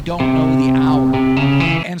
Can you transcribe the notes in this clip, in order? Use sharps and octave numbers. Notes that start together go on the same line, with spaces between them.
C3
C3
C#3
E3